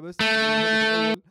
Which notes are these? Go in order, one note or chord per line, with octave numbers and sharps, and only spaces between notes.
A3